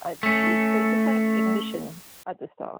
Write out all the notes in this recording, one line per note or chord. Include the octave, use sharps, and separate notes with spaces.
A3 C#4